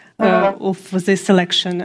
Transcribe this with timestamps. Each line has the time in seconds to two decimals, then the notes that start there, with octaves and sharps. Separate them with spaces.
0.21 A3
0.31 A3
0.41 G3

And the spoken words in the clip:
uh, of this election.